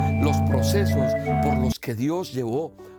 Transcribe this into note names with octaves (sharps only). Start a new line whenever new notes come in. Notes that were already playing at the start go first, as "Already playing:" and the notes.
Already playing: F#2 D3 A3 G5
C#5
E5
E2 D3 A3 F#5